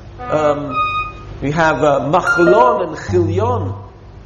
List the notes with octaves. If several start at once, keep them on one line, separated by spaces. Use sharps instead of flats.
B3
D#6
F6
D#5
G2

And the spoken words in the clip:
um, we have uh, machlon and chilyon,